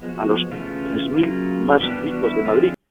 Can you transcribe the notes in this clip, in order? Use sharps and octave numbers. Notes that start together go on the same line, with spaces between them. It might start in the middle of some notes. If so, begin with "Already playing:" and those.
Already playing: F3 G#3 B3
F#4
C#3 E3 A3 C#4 F4
C#3 F#3 A#3 F4
E3 G3 B3 D4 G4
F#4
E4
D3 F3 G#3 C4 F4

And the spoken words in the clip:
a los 3.000 más ricos de Madrid,